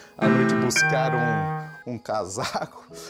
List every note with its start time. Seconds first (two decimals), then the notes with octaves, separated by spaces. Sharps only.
0.22 A2 C3 E3
0.76 D#3 G6 D7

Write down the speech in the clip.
à noite buscar um, um casaco,